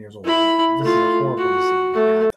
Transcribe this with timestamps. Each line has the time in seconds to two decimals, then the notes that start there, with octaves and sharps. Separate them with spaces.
0.25 E4 B5
0.82 A3 F4
1.38 F#4
1.94 A3